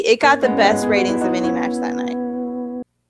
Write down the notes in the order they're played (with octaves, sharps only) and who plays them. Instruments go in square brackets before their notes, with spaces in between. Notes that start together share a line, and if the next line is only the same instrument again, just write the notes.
[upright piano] A#3 C#4
G#3 B3
[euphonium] C#4
[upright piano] G#3 B3
[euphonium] B3 [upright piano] G#4
[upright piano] F#4
E4
D#4 F#4
C#4 E4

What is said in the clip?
It got the best ratings of any match that night.